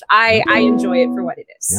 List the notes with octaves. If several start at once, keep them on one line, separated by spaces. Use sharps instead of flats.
B3 E4 G4 C#5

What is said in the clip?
I I enjoy it for what it is.